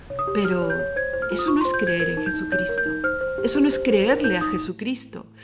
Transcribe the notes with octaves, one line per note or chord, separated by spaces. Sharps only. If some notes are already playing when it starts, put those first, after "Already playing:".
C#5
D#6
G4
G4 F6
C#5
G6
C#5
C5 G#6
C5
F6
F4
D#6
F4 C#6
C5 C6
G6
C5 G#6
A#4 G#6
D#4
G6
D#4
C#5 G6
A#4
G6
D#4
C5 F6
C5
G4
G4
C5
C5
A#4
D#4 G6
D#4 D#6